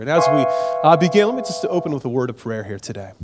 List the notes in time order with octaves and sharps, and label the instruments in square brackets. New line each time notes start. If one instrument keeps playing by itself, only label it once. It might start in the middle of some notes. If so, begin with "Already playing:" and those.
[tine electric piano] B4 E5 F5 G#5 C6 C#6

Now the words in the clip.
And as we uh, begin, let me just open with a word of prayer here today.